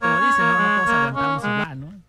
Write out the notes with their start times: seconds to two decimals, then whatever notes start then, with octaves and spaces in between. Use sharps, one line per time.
0.01 A#3 C#5
0.20 C#4
0.39 A#3
0.58 G#3
0.87 A#3
1.10 G#3
1.15 A#3 C#4
1.35 A#3
1.44 G#3